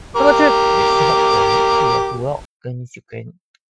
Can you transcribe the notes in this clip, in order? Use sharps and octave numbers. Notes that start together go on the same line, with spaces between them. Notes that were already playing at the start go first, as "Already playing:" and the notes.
G4 A#4 D6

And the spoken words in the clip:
那么这时候我们就要主要跟去跟